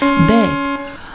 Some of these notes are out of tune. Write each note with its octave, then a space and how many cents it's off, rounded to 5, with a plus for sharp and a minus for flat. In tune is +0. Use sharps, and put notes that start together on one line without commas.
C#4 +20 C6 +20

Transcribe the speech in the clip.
Bet